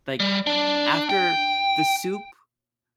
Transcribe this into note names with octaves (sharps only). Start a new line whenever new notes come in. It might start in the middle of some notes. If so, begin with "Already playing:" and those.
G3
D4
G5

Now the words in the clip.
Like, after the soup